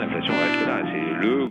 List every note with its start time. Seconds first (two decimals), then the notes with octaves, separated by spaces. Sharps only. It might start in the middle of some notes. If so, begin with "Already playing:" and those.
Already playing: C2 A2 C4
0.10 A1
0.28 B2 D4
0.47 E4
0.65 C2
0.83 F3
1.00 E4
1.19 G2